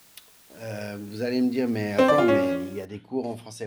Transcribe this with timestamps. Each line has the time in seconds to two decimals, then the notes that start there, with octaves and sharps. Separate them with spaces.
1.99 C4
2.08 D5
2.18 F4
2.28 C#4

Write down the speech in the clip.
euh, vous allez me dire, mais attends, mais il y a des cours en français,